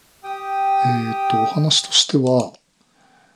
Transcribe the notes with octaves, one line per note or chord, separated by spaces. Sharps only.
G4 G5 D#6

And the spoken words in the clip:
えっと、お話としては、